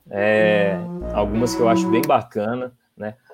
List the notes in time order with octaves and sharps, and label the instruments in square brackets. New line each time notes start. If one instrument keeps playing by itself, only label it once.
[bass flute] F4
F3
[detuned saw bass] A#1 [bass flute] D#5
[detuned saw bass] F#3 [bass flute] E4